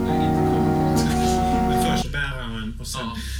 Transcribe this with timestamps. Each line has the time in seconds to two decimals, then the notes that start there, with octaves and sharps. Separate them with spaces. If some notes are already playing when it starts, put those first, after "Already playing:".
Already playing: F#2 F#3 A#3
0.09 D#3
0.23 C#4
0.37 F#3
0.52 A#3
0.66 D#3
0.80 C#4
0.95 A#3
1.10 F#4
1.24 F#3
1.38 F#3
1.53 A#3
1.67 F#4
1.82 F#3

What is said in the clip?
Eh, Inte Khan då naturligtvis. Men först bäraren och sen Ja.